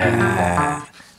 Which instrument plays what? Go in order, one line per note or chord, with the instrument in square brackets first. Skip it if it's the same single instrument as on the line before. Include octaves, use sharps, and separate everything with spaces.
[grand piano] A#2 [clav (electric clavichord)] D4
[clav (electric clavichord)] G3
F2
D3